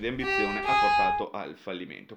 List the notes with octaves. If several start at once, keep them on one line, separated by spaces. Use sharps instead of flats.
G4
G#4